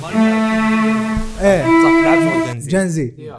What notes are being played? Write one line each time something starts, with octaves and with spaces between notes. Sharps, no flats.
A3
E4